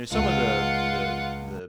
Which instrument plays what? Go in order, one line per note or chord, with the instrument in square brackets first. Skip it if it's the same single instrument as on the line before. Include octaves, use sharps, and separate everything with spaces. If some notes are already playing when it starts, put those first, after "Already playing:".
[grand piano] C#2 [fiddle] F4 F#5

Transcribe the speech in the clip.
know, some of the the the